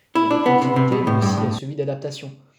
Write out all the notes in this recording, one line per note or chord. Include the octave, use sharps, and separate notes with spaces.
E4
D4
B3
C3
C3
B2
A2
G2
A2